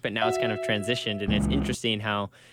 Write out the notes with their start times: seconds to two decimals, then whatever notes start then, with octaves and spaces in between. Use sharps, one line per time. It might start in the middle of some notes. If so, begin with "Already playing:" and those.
0.22 F#4 E5 F#5
1.28 C#2 A#2 E3 G#3